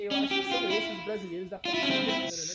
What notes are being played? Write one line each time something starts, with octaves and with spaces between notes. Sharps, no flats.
C#4
G4
F4
E4
F4
E4
C#4
C4
E4